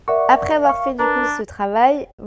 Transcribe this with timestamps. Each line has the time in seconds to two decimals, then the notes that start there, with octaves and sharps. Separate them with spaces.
0.08 A#4 D5 E5 F#5 C#6
0.65 F5 C#6
0.99 D4 A#4 B4 A#5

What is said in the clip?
Après avoir fait du coup ce travail,